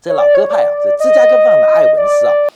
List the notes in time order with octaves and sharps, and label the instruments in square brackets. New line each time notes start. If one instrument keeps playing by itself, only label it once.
[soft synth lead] C#5
D5
C#5
D5
D#5
D5